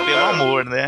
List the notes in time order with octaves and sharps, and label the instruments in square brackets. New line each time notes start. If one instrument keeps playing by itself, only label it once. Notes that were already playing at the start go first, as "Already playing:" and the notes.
Already playing: [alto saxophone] F4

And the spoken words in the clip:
Pelo cara, amor, né?